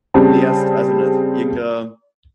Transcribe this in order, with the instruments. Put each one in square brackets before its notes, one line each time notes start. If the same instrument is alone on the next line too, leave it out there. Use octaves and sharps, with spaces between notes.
[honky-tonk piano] C#3 G3 C4 G#4 A5